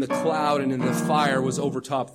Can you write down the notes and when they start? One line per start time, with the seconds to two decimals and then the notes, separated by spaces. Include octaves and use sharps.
0.10 B1 B2 D4 C#5
0.79 E2 G2 D#3 F3 A#3